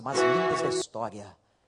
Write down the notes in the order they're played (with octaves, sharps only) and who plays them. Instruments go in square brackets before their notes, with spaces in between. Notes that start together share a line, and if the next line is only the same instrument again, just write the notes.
[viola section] E3 F#4